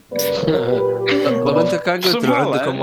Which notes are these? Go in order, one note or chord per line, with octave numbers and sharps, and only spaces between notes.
F#2 C#3 G3 A#3 B4 D5
A#4 C#5
A#2 F#3 A#3 G4 B4
G4 B4
B2 A#3 A#4 C#5
B4 D5